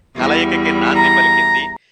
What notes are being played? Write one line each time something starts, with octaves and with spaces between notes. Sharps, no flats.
E2 G3
A#5